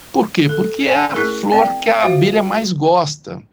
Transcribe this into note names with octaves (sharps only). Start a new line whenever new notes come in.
A4
D5 G#5
A3 C#4 E4 G#4 A#4
C4 D5 G5
F4 F#4 C5 E5 F5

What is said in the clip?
Por quê? Porque é a flor que a abelha mais gosta.